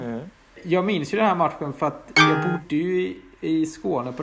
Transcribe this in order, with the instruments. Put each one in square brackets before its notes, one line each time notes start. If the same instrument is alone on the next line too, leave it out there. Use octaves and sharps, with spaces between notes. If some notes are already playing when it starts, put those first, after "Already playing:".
[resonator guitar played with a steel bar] D#3 G#4 [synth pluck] D6 G6 C#7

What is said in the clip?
mm. Jag minns ju den här matchen för att jag bodde ju i, i Skåne på